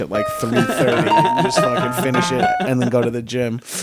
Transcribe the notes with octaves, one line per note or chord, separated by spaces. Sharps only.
D#5
C4
G#2
A#5
D#5
B2
F3
F#5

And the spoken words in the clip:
at like three thirty and just fucking finish it and then go to the gym.